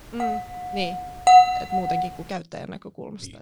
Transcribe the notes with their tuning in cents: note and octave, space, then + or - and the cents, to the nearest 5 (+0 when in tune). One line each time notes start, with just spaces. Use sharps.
F#5 -35
F#5 -15